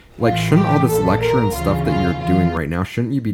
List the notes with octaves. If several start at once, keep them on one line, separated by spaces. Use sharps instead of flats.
A1 A2 E3 F4
G4
A#1 A#2 A4
A#4
D2 C#3 E3 F4
F4
E2 E3 F4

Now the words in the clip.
like shouldn't all this lecture and stuff that you're doing right now shouldn't you be